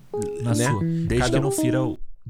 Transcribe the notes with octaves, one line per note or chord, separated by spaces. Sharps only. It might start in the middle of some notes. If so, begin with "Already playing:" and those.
G#4
D4
B5
E3
A#1
E4
G4
D#4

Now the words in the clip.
Na né? sua. Desde Cada que um- não fira o.